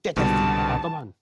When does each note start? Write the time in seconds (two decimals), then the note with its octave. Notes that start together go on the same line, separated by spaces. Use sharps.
0.16 C2 G#2 B2 D3 G3 A5